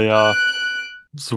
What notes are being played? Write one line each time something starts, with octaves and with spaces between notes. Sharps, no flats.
F#6 D7